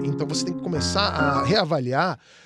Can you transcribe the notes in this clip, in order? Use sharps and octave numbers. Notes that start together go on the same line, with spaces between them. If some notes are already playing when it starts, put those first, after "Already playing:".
Already playing: C#3 F3
C4
F2
C#4 F6
D#6
C#6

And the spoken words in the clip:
Então você tem que começar a reavaliar